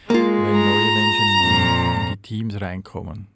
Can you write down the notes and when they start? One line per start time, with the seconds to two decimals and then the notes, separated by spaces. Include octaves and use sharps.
0.10 G#3 A#3 F4
0.58 A#5
1.41 F2 A#2